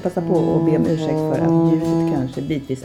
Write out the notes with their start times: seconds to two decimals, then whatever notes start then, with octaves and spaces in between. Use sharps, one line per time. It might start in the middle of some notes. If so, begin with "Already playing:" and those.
0.18 E3
0.98 D#3
1.37 E3
1.77 E3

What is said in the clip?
passa på att be om ursäkt för att ljudet kanske bitvis